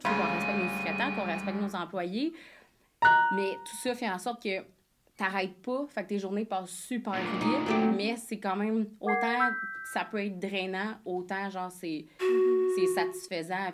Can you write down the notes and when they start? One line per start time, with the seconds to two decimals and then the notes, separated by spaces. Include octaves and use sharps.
0.05 D2 C#3 G3 G#3 F4 D#7
3.02 A#5 F#6
7.13 D2 A#2
7.41 D#4
7.66 F#3 A3 G4
9.05 A#4 F#5 D6 G#6 C7
9.40 E6 G6 B6
12.20 F#4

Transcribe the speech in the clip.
faut qu'on respecte nos sous-traitants, qu'on respecte nos employés. Mais tout ça fait en sorte que t'arrêtes pas. Fait que tes journées passent super vite. Mais c'est quand même autant... Ça peut être drainant, autant, genre, c'est Mhm. c'est satisfaisant.